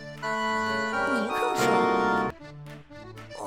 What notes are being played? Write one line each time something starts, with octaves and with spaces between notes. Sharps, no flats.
A3 B5 F#6
C#3
G3 C4 C#4 A#4 G5 F6
D#4 F#4 A4 D#6
C2 A#3 F4 A#4